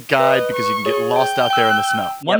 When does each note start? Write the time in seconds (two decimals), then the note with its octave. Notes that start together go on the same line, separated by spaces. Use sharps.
0.19 B4 D#5
0.54 C#6
0.86 G#4 C#5
1.16 G5 G6
1.50 G5 E6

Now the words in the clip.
guide because you can get lost out there in the snow. One